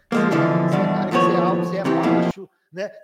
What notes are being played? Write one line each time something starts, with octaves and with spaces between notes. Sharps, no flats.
F3 G#3 A#3
B2 D3 E3 F3
E2 G2 B2 D4
D#2 A2 F3 B3 C#5
C3 E3 G4
F2 B2 F3 A#3 E4